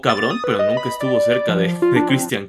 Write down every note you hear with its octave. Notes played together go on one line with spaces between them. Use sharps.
A6
D#6
B4
D#5
B5
D5
D5
F3
F4
D4
C4